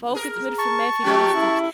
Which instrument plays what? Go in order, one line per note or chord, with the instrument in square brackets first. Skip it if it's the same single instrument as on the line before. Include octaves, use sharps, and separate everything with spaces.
[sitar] G#4 A#4
[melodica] A5 C#6
[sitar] F3 G#3 C#4 [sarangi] G4
[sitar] A3 [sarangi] E4